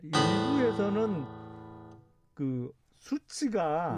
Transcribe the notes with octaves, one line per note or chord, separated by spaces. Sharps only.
E2 A2 B3 C5 B5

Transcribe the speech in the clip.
일부에서는 그 수치가